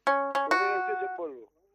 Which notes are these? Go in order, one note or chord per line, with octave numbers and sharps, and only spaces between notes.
C#4
C#4
F#4